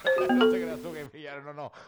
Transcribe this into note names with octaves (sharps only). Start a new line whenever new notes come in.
C5
F#4
B3
A4